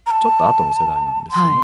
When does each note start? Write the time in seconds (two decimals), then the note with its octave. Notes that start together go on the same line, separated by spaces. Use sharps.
0.07 A#5
0.11 A5
1.31 C6